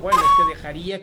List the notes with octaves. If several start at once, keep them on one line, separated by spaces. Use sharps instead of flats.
C6
D#6
C#6